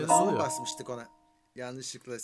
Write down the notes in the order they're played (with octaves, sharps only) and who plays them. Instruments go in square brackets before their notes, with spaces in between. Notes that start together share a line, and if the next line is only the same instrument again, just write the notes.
[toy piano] D#4 D#5 F5 A#5 B5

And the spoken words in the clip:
şeyler Su oluyor. basmıştık ona? Yanlışlıkla.